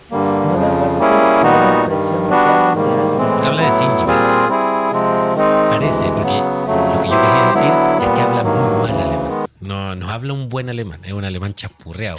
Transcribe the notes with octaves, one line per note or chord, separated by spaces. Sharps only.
G2 D3 G3 A#3
F2 C#3 F3
G3 A#3 C#4 E4 G#4
A#2 G3 B3 D#4 F#4
G2 D#3 G3
G3 B3 D4 F#4
G#2 D#3 G3 A#3
A2 E3 G#3 C4
A2 F#3 B3 E4
A#2 G3 C4 F4 G#4
G3 C4 E4 G#4
C3 F3 G#3 C4
D#3 G#3 C4 D#4
D2 C3 E3 G#3
C#3 F#3 B3
F2 C#3 F#3 A3
F#3 B3 E4 G4 C5
D3 F#3 B3 E4
A#2 G3 B3
G2 D#3 F#3 A#3
D2 C#3 E3
D#3 G#3 B3